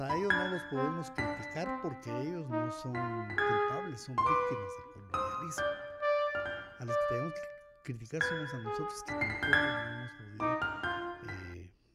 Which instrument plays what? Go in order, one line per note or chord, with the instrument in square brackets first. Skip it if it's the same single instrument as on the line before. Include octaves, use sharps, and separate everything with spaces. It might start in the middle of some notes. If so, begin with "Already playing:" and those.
[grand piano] B5
[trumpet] D4 [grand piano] G#6
[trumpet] C4
[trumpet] D4 [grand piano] B6
[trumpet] C4
D4
D#4
[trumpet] F4 [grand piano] B6
[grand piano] B6
[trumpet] G#4 [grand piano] G#6
[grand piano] C6
[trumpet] B4 [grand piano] D6
[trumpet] C5 [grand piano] D#6
[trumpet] D5 [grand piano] G6
[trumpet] D5
[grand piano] F6
G6
[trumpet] D5
[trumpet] B4 [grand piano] G#6
[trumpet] G#4
[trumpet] D4 [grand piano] B6
[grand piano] C7
B6
G6
[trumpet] D4 [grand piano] G#6
[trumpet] D#4 [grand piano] D6
[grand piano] F6
[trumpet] F4 [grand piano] G6
[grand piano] B6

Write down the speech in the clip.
a ellos no los podemos criticar porque ellos no son culpables, son víctimas del colonialismo. A los que tenemos que criticar somos a nosotros que como pueblos no hemos podido eh,